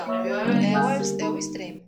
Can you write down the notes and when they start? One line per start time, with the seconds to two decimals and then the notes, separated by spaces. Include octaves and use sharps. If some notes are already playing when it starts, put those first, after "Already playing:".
0.06 A#3 C#5 E5 C#6 E6
0.24 G4 C5
0.45 D3 D#3 G3 A#3 B3 D4
0.72 G#4 F5 G#5 D#6 F#6 G6
0.99 G4 A#4
1.20 D#4 B5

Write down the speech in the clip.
Outro é O meu é, é o, mais- é o extremo.